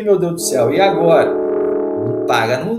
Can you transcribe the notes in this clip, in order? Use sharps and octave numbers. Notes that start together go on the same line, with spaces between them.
G#3 D4 E4 F#4 G#4 A4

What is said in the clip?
meu Deus do céu. E agora? Não paga no,